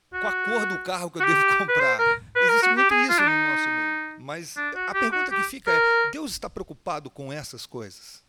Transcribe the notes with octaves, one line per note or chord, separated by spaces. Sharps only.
F#4
F#4
G4
B4
C5
A#4
B4
A#4
F#4
G4
G#4
F4
D4
D#4
D4
F#4
G4
F#4
G4
A#4